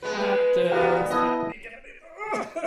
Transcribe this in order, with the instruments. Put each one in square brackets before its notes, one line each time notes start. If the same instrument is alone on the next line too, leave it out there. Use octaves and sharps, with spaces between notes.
[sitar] G#3 B3 B4
[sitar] G3 B3 [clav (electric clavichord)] F#4 A#4 F5
[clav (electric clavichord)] B3 E4 A5 [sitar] D#5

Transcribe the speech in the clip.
Hát, ö,